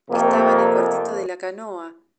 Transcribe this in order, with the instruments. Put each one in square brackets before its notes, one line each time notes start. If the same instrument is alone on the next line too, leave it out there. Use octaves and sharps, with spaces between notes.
[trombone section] F2 C3 A#3